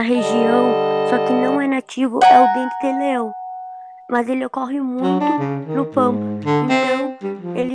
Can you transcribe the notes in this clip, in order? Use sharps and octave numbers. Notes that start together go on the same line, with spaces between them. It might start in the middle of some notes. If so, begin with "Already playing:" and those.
D3 G3 D#5 A5
F#5 G#5 A#5
F#3
D4
C#3
D#3
G#2
D3
C4
G3
F3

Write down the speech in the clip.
região, só que não é nativo, é o dente de leão. Mas ele ocorre muito no Pampa, então ele